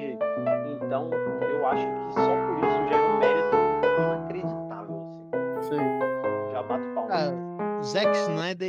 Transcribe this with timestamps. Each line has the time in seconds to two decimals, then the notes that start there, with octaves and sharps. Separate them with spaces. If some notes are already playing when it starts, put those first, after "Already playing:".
Already playing: A3
0.21 D5
0.36 B2
0.46 E5
0.51 D5
0.81 B2 C5
1.12 B4
1.26 C2
1.41 B4
1.72 C2 G#4
2.16 C2 A4
2.62 D2 G#4
2.93 A4
3.07 G#3
3.23 B4
3.52 D2 A4
3.83 B4
3.97 E3
4.43 E3
4.88 E3
5.33 C3 B4
5.56 A4
5.78 C3 G#4
6.01 C5
6.24 G#2 C5
6.70 B3
7.14 F3
7.59 G#3
8.04 G#3 D5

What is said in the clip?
jeito. Então, eu acho que só por isso já é um mérito inacreditável, assim. Sim. Já bato palma. Ah, o Zack Snyder,